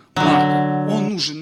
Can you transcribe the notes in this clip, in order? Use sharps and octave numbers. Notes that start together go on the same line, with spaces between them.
D3 F#3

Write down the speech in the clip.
Марка, он нужен